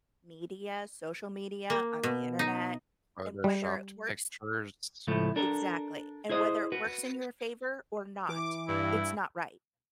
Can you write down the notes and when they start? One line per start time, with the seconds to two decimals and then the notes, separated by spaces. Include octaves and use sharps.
1.70 A#3
2.03 B2
2.39 D#4
3.44 G3
5.07 C#2 A2 F3 A3
5.36 D4 A4 A#4
6.30 E4 G#4 C5 D#5
6.72 F#4 B4
8.29 E3 D6
8.68 G2 E4